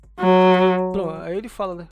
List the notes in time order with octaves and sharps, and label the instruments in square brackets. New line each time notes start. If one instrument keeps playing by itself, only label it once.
[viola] F#3